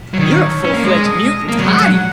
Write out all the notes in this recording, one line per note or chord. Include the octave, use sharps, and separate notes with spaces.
F#3
D#3 C#5
C#4
A#3
G#3 D#5
A#3
F#3
G#3
F#5
F#3
F#5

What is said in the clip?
You're a full-fledged mutant hottie.